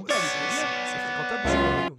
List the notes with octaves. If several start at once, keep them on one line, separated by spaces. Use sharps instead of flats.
B3 C#5 D5 D6 A6
C#2 F#2 C#4 F4